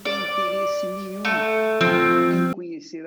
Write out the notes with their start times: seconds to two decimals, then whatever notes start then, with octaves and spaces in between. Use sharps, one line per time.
0.05 D5
1.25 A3
1.81 F3 C4